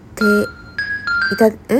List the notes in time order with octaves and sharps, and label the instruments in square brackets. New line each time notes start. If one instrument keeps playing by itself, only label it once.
[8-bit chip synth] F6
G#6
F6
G6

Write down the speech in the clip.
ていた、ん